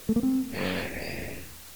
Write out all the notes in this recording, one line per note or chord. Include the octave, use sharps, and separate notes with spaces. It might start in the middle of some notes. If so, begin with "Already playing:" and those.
A3
A#3
C4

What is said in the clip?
é,